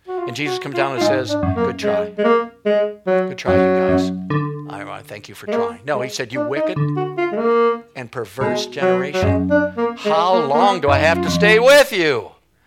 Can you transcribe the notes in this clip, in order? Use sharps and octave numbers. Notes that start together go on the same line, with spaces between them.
F#4
F4
F#4
F4
F4
G#2 D#4
D4
F#2
A#3
G#3
G#3
A#3
G#3
F#3
F#2 F#3
F#2
D3
G#3
A#3
G#3
D4
D#4
D3
F#4
F4
G#3
A#3
B2 G#3
F#3
F#3
F#2 G#3
D4
A#3
G#3
A#3
A#3
B3
F#2 D#4
F4
F2
F4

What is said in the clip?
And Jesus comes down and says, Good try. Good try, you guys. I, I thank you for trying. No, he said, You wicked and perverse generation. How long do I have to stay with you?